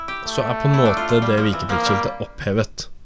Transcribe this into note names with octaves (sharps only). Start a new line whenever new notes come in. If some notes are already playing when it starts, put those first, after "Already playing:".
Already playing: E4
G4
A3
E4
D4
F4
F4
G3
F3
E3
F3 A#3
G3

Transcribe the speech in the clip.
så er på en måte det vikepliktskiltet opphevet.